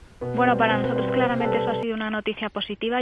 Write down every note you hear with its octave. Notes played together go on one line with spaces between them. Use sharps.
B2 B3
C4
G3 B3
B2 C4
B4
G3 C5
B4
C3 C5
A4
G3 B4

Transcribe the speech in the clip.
Bueno, para nosotros claramente eso ha sido una noticia positiva.